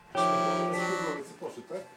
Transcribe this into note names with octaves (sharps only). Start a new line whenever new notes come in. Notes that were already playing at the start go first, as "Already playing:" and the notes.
D#3 F3 E4 G4 C#5 D6
F#3 D4 B6